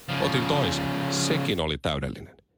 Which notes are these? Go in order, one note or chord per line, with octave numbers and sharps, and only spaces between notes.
C#3 F3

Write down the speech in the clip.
otin toisen, sekin oli täydellinen.